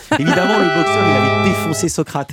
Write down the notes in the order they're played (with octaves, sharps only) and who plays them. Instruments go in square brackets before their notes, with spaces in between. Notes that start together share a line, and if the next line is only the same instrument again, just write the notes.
[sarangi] G4 [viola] E5 [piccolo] F#6
[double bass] G#2 G#3 [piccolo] D6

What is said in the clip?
Évidemment, le boxeur, il avait défoncé Socrate.